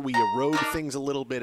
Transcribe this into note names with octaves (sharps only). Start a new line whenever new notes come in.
A#5
D4 D#4 A#4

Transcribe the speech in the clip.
We erode things a little bit.